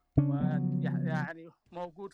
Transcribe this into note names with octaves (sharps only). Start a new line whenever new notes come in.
C#3 C#4 D4
C#3 F3 F#3 B3